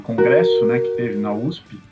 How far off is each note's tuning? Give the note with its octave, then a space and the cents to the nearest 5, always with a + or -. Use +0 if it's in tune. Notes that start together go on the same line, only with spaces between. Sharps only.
F#4 +10 A#4 +0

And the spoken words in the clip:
congresso né, que teve na USP,